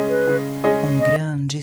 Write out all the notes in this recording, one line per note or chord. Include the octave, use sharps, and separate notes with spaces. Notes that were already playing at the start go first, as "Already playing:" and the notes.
Already playing: C#3 G#3 C#4 G#4 D#5
B4
C#3
G#3 C#4 G#4 D#5
D#5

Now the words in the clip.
Um grande,